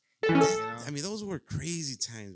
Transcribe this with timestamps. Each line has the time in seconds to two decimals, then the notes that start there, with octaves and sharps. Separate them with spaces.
0.23 A4
0.29 E3
0.35 C#4
0.41 A4